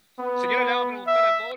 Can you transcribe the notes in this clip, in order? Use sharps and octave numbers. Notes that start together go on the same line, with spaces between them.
B3
E5